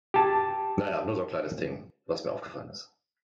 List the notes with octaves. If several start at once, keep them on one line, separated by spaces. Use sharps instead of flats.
G4 A5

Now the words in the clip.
Naja, nur so ein kleines Ding, was mir aufgefallen ist.